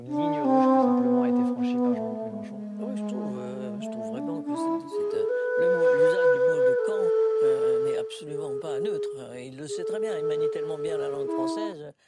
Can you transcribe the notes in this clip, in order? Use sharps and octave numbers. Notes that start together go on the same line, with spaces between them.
D4
C4
B3
B3
A3
G#3
A3
D4
D4
E4
G#4
A4
B4
A4
G#4
G#4
G#4
A4
A4
G#4
E4